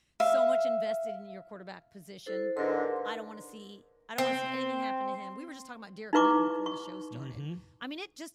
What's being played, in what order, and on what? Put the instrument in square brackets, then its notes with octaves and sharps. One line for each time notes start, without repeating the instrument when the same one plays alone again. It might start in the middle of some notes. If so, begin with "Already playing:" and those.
[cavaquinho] E5 F5
[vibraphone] E4 A4 C5
[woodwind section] G#2 D3 [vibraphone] A#4 B4 C6
[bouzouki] C4
[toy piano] D#4 E4 B4 C#6 D6
C#6